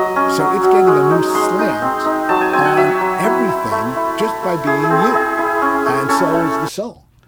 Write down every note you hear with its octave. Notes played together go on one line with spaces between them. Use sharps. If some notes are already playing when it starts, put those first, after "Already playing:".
Already playing: F#3 D#5
C#4
F#3
F#3
G#3
D#4
G#3 C6
D#4
C4
D#4
F#3 A5
G#5
C4 G#5
F#5
F#3 E5
F#3
E4
E4
A3
E4
A3
A3
E4 G#4
G#4
C4
G#4
E4 G#4
E4
C#4
A3
C#4 A4
A3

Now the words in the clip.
So it's getting a new slant on everything just by being you. And so is the soul.